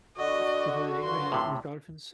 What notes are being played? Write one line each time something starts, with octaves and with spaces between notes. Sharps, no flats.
D3 F#4 D5 D#5
F#2 F4 B4 C6
A2 C3